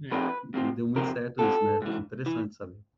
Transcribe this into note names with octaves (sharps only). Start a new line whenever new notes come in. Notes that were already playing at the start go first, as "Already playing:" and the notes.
F2 C3 F3 B4
F2 C3 F3
F2 C3 F3 A#4
F2 C3 F3 A4
G#2 E3
E3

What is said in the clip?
É. E deu muito certo isso, né? Interessante saber.